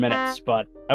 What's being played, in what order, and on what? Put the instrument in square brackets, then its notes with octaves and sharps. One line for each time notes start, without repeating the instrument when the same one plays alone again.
[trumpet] C4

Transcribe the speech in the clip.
minutes. But I